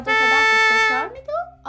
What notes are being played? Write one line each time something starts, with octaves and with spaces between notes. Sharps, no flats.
A4